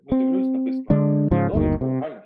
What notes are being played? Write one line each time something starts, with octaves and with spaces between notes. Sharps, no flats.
C4
D3 G#3 D4
G#2 C#3 F3
G1 D#2 D#3
C3